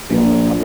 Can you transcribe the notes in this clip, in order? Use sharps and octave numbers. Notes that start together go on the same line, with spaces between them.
A#1